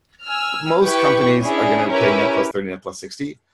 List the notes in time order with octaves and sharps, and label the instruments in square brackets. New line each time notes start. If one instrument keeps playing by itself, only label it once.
[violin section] G#5 E6 F6
E4 G4 B4 G5 C#6
C#4 D4 E4 G#4
C#4 E4 G4 A#4 B4